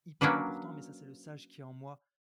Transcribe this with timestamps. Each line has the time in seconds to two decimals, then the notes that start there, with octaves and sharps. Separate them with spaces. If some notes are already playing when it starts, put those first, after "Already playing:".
0.21 F#3 A#3 C#4 D4 B4